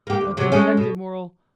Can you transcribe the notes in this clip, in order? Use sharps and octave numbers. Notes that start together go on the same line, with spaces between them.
A#3 G4
D2
C3 F#3 C#4
G#3 A3 C#4
B2